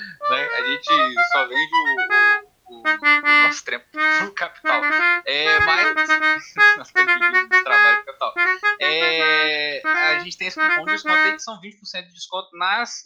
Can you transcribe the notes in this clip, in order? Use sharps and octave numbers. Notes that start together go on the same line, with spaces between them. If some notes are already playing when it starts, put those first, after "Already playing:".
D5
B4
A#4
B4
D5
D#5
F5
F5
F#5
A#5
B5
A#5
F#5
G#4
D#4
D4
D4
D#4
D#4
D4
D4
D#4
F4
G#4
G#4
F#4
F4
D#4
D#4
D#4
D#4
G#4
F#4
F4
F4
F#4
F#4
G#4
F4
F#4
G#4
F#4
F4
D#4
D#4
F4
D#4
F4
D#4
D#4